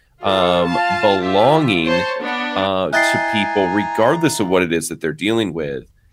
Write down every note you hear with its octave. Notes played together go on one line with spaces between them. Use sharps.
F4 A4
F4 F5 A5
F4 G4 E5
C5 C#5 A5
B3 D4
E4 D#5 G5 G#5 A#5 F#6 A6 C7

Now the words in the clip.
um, belonging uh, to people, regardless of what it is that they're dealing with,